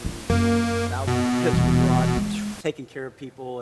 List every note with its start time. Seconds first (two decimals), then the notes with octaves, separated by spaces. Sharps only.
0.05 D4
0.30 F#2 A#3
1.08 B2
1.53 D#1 E3
2.17 G#3